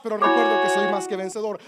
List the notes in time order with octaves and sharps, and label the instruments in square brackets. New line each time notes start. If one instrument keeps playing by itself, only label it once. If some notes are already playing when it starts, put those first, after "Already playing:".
[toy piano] E4 B5 D6 [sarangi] F#4 [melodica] C#5 [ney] G#5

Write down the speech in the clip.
pero recuerdo que soy más que vencedor.